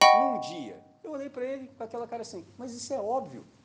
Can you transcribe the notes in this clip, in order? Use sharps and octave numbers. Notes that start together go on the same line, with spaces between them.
D#5 F#5 G5 B5 C#6